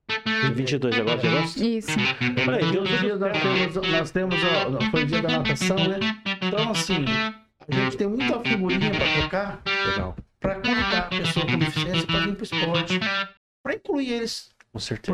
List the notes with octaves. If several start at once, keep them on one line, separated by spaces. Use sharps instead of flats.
A3
A3
B3
E3
E3
D#3
B2
C3
B2
C3
E3
F#3
D#3
C3
D#3
F#3
G3
F#3
G3
A3
B3
A3
B3
A3
F#3
E3
A3
G3
F#3
D#3
E3
F#3
A3
C3
B2
C3
C3
D#3
D#3
C3
D#3
G3
B3
A3
G3
A3
F#3
E3
D#3
B2
D#3
D#3
E3
E3
E3
D#3
E3
F#3
A3
G3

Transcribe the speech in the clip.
Dia 22 agora de agosto? Isso. É, Olha aí, daqui deu dias nós temos, nós temos ó, foi o dia da natação, né? Então, assim, a gente tem muita figurinha para trocar Legal. para convidar a pessoa com deficiência para vir para o esporte, para incluir eles, Com certeza.